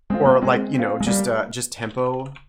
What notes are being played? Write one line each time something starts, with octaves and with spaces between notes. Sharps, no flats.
G#3 C4 F4
A#3
G#3 C4
C4 F4
G#3
G3 A#3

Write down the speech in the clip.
or like, you know, just uh just tempo